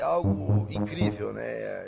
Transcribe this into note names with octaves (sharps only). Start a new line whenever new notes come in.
G2
G#2
G#2
G#2